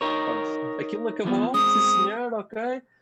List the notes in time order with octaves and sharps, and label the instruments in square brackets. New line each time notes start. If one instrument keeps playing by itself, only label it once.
[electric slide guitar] D#4 A#4 C#5
E3 F3 B3
[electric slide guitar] G#3 C4 [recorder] D#6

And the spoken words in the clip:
Pronto. Aquilo acabou, sim senhor, ok,